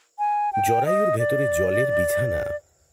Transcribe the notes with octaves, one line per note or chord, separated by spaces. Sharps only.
G#5
G5
D#5
D5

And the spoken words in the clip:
জরায়ুর ভেতরে জলের বিছানা